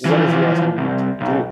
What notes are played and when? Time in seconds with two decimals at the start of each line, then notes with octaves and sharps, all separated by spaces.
0.05 E3 F3
0.78 C2
1.21 B1